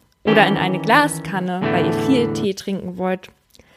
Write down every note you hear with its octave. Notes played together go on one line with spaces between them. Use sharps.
D#3 E3 C#4 G4
E2 A2 D3 E3 G#3 A3